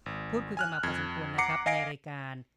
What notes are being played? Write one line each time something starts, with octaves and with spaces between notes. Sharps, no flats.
G#1
G#5 F6 F#6
F2 G#6
F#5 A#5 D6 C7 C#7
D#5 F5 G#5 A#6 C7 D7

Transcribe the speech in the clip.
พูดคุยกันมาพอสมควรนะครับ ในรายการ